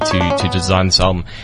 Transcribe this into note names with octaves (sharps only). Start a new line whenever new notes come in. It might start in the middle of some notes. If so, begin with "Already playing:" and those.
D#4
C#5
D4
C#4
B3